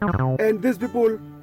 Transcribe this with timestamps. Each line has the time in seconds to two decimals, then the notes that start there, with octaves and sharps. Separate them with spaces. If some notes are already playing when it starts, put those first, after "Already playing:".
0.02 G#3
0.07 F3
0.13 G2
0.19 C3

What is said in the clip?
And these people